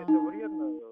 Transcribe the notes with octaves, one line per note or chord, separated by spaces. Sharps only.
D#4